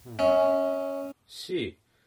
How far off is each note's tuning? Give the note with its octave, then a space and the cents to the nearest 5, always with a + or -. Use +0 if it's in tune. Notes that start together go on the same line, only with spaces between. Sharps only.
C#4 +0 E5 -45